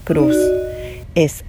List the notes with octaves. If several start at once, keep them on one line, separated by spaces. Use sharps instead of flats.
D#4
D5
F#4
D#5